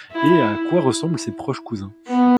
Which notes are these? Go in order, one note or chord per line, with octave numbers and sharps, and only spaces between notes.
E4
B3